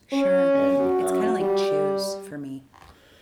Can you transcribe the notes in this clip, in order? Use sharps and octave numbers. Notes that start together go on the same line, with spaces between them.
C#4
F#4
G3